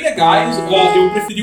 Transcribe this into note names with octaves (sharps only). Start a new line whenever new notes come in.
E3
G#4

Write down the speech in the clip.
legais. ah, eu preferi